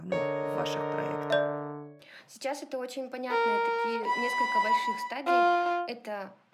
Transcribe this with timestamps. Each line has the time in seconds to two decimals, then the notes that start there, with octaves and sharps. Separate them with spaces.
0.12 D3 A#4 C#5 D#5
1.30 D5 E5
3.31 A#4
4.06 B5
5.26 F4